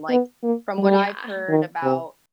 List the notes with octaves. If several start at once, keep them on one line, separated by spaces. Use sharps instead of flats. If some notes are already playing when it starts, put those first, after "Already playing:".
B3
A#3
G3
D#3
C3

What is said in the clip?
Like from what yeah. I've heard about